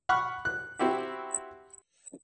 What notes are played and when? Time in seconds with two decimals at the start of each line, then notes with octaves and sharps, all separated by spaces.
0.09 F#5 B5 C#6 F6 F#6
0.45 F#6
0.79 C4 E4 F#4 G4